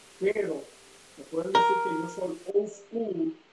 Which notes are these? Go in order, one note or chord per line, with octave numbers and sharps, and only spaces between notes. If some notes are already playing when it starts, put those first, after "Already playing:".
A#4